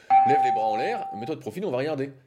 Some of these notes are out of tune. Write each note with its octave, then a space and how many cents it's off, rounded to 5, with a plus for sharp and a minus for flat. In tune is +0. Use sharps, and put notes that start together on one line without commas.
G5 -10